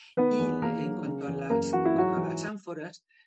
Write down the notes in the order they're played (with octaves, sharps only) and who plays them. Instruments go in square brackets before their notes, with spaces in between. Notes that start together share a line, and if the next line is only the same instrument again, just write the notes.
[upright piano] D#3 B3 B4
E2
E2 A#3 A#4
F#3
C#3
E2
F#2 A#3 A#4
E3 F#4
E4
G#2 F#3 F#4
E3